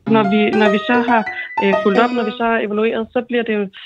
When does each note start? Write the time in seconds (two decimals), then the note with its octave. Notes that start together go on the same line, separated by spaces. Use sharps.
0.06 C#3
0.24 F5
0.53 G4
0.65 D#5
0.94 A#4
1.08 F#5
1.26 B6
1.57 A5
1.73 D#5
1.95 B3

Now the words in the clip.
Når, vi, når vi så har øh, fulgt op, når vi så har evalueret, så bliver det jo,